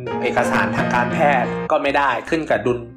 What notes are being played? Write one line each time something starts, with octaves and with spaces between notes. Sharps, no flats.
A#4
A#2 G#4
A#2 C5
F3 D#5
F3
A#3